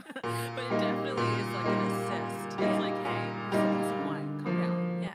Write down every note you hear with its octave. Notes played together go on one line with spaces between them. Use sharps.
A#2
G3 A#3 D#4
A#2
G3 A#3 D#4
A#2
G3 A#3 D#4
A#2
G3 A#3 D#4
D3
F3 A#3